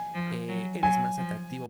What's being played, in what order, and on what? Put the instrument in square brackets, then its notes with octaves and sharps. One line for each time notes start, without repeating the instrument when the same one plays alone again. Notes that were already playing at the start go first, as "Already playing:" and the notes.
Already playing: [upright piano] G#5
[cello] F3
F#3
[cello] F#3 [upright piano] G#5
[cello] F3